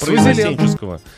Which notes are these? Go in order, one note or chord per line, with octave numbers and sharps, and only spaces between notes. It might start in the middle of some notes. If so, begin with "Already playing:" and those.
G#2 D#3 G#3 G5 A#5
D#3 G#3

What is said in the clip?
произнесенческого.